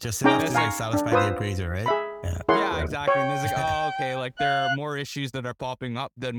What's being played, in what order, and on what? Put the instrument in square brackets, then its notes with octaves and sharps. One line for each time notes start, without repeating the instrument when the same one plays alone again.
[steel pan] C#4 D#4 G#4 G5 A#5 D6
F5 G#5 A#5 C#6
D4
F4 B4 C5 D#6 E6
G#4 E5 B5
E4 G#4 A#4 C#5 F#5 C6
[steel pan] C#5 [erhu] G5
[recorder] F5 [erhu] F#6